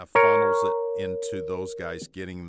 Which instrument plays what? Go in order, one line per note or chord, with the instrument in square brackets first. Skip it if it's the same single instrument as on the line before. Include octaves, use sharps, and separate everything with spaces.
[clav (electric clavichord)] A#4 C#5